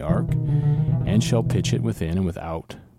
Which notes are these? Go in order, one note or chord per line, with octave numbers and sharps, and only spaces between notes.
B2 E3
B2 D#3
B2 D3
D3
B2
D#3
B2 E3
D#3
B2 E3
B2
B2
B2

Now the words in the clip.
ark, and shall pitch it within and without